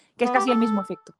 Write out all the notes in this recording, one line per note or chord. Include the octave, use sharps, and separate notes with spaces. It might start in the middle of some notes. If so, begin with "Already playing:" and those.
B3
G4
A4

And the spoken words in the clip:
que es casi el mismo efecto.